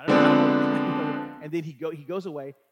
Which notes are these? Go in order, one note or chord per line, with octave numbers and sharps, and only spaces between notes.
D3 F3 G#3 B3 C4 D4